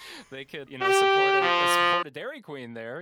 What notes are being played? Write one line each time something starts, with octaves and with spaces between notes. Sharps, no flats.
G4
F3